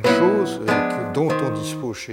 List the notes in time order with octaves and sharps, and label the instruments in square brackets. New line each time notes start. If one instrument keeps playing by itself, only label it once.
[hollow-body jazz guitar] A#2 F#3 B3 E4 [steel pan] B4
[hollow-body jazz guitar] F3 G#3 B3 D4
[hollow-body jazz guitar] D#3 [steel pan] C5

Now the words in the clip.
de choses dont on dispose chez